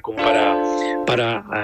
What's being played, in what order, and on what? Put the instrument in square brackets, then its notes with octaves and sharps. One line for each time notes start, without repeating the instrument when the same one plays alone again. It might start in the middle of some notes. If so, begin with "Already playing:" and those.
[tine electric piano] D4 F4 A4 C5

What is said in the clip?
como para, para